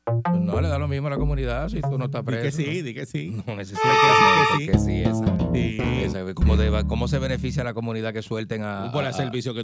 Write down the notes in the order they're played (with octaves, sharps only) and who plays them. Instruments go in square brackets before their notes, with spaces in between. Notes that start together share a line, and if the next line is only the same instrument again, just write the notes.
[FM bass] A#2
F3
F2
G#1
C#3
[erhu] A4 [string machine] A#5 D6 D#6
[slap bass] C#2 G#2
A2
F#2 F3 G#3
A#1 E2
D2 B2
[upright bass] D2 F#3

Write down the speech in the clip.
Pues no le da lo mismo a la comunidad si tú no estás Di preso. que sí, ¿no? di que sí. No necesariamente. que decir que sí. que sí, esa. Sí. esa ¿cómo, Sí. deba- ¿Cómo se beneficia a la comunidad que suelten a, por a, el servicio que